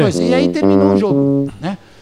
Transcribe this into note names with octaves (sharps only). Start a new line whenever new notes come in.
F2
G2
C#3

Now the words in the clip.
coisa. E aí terminou o jogo, né?